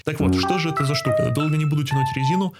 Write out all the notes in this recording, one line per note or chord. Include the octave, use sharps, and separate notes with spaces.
F#2
G4
E5
D#5
E6
A5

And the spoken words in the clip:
Так вот, что же это за штука? Долго не буду тянуть резину.